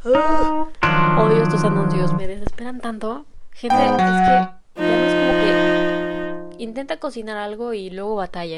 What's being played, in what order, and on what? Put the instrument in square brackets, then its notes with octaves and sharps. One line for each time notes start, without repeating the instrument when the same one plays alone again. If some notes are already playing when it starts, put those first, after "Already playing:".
[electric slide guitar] D#4
D#3 F3 F#3 D4 F4
[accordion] G#2 B3 [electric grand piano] G5
[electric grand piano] F#3 [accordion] F#5
[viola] F3 D#4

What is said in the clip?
Odio estos anuncios, me desesperan tanto. Gente, es que ya no es como que intenta cocinar algo y luego batalla.